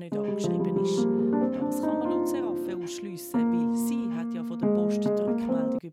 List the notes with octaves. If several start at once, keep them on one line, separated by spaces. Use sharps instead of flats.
G#3
G3
F3
G3
G3
A#3
A#3
D4
C4
D4
D#4
F4
A#3
G#3
G#3
A#3
C4